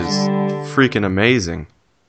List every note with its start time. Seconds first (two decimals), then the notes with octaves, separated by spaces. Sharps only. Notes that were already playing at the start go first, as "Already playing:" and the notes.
Already playing: D3
0.08 G3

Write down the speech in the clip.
is freaking amazing,